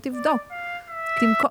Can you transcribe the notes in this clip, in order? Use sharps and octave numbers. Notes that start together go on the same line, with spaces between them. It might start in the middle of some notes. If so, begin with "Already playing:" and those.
D5
F5
E5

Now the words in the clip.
תבדוק. תמכור,